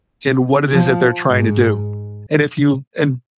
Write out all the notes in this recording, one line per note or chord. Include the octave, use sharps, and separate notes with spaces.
F3
G#2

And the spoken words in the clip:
in what it is that they're trying to do. And if you, and